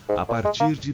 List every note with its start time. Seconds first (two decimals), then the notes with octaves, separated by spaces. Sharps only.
0.09 G#2
0.29 A#2
0.45 G#3
0.60 A#3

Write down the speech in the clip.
a partir de